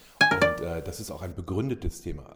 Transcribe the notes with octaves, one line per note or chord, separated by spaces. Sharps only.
G#5
A#4
D5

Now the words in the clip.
Und äh, das ist auch ein begründetes Thema.